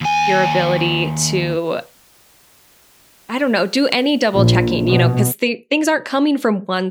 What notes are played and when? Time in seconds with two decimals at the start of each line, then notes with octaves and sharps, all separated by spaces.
0.01 D#2 G#5
4.35 A#1
4.88 B2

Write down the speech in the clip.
your ability to I don't know, do any double checking, you know, because things aren't coming from one